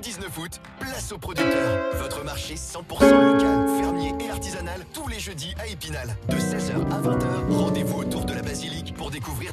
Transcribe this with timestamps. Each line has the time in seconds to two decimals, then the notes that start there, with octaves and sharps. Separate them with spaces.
1.38 C#4 E4 C5
3.00 A3 C#4 G#4
6.29 D#3 F#3 B3 C5 E5
6.74 C#3 E3 D#4 E4 G4
7.04 B2 B3 D#4 F#4 B4 F5
7.47 F3 F#3 G#3 D4 D#4 A4
8.05 B3